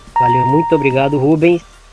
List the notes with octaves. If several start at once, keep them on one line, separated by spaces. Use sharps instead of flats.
A#5